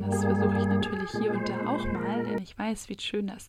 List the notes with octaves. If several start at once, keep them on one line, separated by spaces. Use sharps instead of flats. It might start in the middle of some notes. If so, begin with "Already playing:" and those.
Already playing: G2 G3 A#3
G#4
A#2 G#3 G#4
C5
C5
C5
A#4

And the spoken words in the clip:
Das versuche ich natürlich hier und da auch mal, denn ich weiß, wie schön das